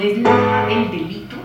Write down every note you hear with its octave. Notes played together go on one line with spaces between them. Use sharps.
G#2 B3 A4 A5